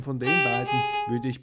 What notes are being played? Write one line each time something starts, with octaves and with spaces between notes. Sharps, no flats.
G4
G#4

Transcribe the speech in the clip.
von den beiden würde ich